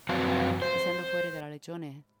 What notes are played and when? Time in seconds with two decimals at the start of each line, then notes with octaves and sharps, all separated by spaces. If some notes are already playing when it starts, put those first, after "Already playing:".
0.09 F#2 F3 C4 F#4 B4 F5
0.62 C5